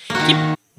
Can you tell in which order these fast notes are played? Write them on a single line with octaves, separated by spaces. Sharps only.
A#3 F#4 D#3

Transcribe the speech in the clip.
que